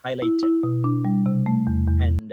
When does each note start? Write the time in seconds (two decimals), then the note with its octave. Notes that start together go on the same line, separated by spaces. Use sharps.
0.22 E4
0.43 E4
0.63 B2
0.84 D4
1.05 G3
1.26 C3
1.46 A3
1.67 E2
1.88 E2